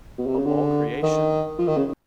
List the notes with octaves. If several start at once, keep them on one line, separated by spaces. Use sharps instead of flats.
B2
C3
C#3
D3
D#3
F3
D#3
C#3